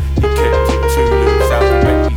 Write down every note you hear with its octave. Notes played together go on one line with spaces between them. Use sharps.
G#4
A#4
C5
A#4
A#4
G4
G#4
C5
D5
G4
F4
D#4